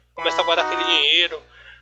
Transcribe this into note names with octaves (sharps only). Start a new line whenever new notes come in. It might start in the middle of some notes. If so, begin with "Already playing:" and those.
E3 B5
D#4 F#4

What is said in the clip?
Começa a guardar aquele dinheiro.